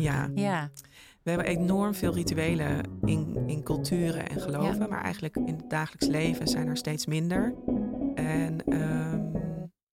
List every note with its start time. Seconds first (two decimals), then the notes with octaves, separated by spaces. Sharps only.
0.04 C#3
1.37 E3
1.47 F#3
1.56 E3
1.70 F#3
2.03 F#2
2.26 F#2
2.48 E2
2.70 F#2
3.03 G#2
3.36 B2
3.70 C#3
3.91 F#3
4.02 E3
4.36 F#3
4.69 G#3
5.36 B3
6.02 C#4
6.25 B3
6.47 B3
7.35 B3
7.68 B3
7.76 G#3
7.82 B3
7.93 B3
8.01 C#4
8.19 B3
8.35 C#4
8.67 C#4
8.80 G#3
8.90 B3
9.13 G#3
9.35 F#3